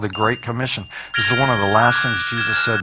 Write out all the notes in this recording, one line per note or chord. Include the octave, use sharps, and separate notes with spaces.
F7
F6 G#6 A#6 D7 F7 G7
D6 F#6 G#6
F6 G#6 E7